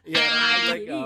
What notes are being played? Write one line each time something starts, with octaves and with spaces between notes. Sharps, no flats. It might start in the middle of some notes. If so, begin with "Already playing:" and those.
A#3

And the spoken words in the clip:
E era Ai, muito legal.